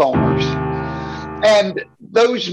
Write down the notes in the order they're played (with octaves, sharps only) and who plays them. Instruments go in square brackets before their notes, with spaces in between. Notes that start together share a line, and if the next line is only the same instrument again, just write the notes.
[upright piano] D#2 A2 C3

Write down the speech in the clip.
owners. And those